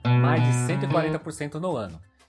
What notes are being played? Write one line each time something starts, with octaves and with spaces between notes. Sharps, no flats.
B2
B2
C#3
D#3